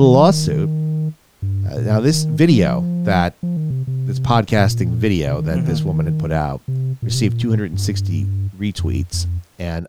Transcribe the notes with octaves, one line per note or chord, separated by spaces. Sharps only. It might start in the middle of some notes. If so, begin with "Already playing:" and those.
D#3
F3
D#3
G2
A#2
D#3
F3
F3
D#3
C3
C3
A#2
C3
D#3
F3
D#3
C3
A#2
C3
A#2
G2
F2
F2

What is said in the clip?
a lawsuit. Uh, now, this video that this podcasting video that this woman had put out received 260 retweets and